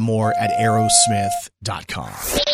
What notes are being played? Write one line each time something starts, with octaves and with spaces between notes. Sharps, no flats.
F5